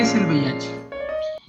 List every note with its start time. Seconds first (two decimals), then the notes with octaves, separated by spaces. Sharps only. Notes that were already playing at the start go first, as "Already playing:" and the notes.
Already playing: A#2 F3 G#3 C#4 F5
0.92 C#5
1.00 D5
1.09 D#5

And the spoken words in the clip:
es el VIH?